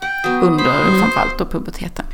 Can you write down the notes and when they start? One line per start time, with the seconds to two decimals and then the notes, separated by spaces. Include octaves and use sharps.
0.02 F#5 G5
0.24 F#3 B3 D#6
0.58 C5 B5